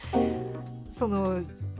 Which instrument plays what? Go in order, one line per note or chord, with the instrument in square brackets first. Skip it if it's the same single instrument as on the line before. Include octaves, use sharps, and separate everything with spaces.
[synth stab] A#3 C4 D#4 F#4 G4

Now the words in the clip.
その